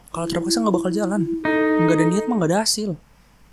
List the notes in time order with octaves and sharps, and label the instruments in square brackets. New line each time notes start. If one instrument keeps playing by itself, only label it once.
[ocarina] E4
[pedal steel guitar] D#4 [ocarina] A4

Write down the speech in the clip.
Kalau terpaksa nggak bakal jalan. Nggak ada niat mah nggak ada hasil.